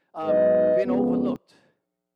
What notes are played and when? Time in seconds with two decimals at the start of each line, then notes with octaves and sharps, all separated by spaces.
0.23 G#2 F#3 B3 D#4 B4 D#5
0.84 F2 C#3 G#3 B3